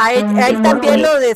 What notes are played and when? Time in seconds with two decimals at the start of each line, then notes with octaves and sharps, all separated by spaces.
0.15 G#3
0.50 A3
0.76 B3
0.85 A3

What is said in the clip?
¿A él, también lo,